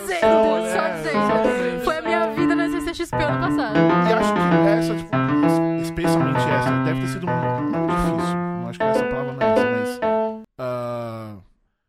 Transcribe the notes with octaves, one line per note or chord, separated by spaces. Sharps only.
A3
G#3
A3
B3
A3
D3
B2
C3
D3
D3
E3
F3
A3
G#3
F3
E3
C3
D3
E3
E3
C3
B2
B2
C3
B2
B2
D3
E3
F3
E3
F3
A3
B3
A3
B3
A3